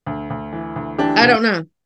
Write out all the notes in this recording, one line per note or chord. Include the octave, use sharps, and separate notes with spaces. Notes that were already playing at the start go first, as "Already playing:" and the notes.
D2
D2
E3
D2
E3 D4 G4
C3